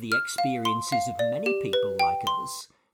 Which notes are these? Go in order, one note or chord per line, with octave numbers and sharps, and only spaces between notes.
F6
F5
C6
F5
D5
G4
B4
G5
C6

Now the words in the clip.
the experiences of many people like us